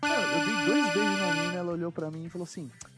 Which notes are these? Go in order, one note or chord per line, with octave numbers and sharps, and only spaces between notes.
D4 F#6 D#7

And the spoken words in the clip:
Mano, eu dei dois beijos na mina, ela olhou pra mim e falou assim: